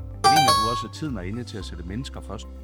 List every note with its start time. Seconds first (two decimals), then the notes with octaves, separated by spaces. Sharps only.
0.24 G4
0.36 G5
0.48 C#5